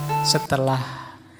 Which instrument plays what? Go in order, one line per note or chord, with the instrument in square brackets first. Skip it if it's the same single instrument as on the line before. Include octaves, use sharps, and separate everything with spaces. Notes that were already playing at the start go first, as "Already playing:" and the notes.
Already playing: [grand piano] D3
[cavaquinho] A4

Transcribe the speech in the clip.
setelah